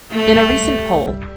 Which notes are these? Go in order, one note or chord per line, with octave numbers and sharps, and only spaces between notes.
A3